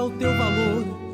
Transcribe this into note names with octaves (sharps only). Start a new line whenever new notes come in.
F#2 C3 E3 F5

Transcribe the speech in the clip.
o teu valor,